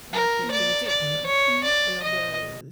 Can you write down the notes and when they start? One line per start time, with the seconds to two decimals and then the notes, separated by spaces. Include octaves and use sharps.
0.13 A#4
0.51 D5
0.88 D5
1.26 C#5
1.64 D5
2.03 D#5